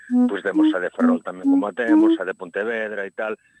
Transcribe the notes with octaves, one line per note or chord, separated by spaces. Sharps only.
B3
D#4
B3
C#4
D#4
E4